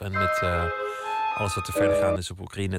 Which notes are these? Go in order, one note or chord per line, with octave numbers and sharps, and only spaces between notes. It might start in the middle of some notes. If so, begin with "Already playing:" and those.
D#5 C6 E6 G6 C7
G#4 C5
G#5 A5
D#6
G#3 D#4 B4 D5 D6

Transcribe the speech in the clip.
en met alles wat er verder gaan is op Oekraïne.